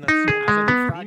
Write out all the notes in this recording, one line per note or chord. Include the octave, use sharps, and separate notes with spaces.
D#4
G#4
G#3
B3